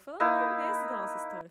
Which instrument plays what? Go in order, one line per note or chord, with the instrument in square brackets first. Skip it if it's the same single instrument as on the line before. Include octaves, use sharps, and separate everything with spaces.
[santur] A#3 D#4 E4 B4